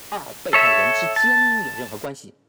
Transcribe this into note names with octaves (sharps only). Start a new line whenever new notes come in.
A4 C#5 E5
A5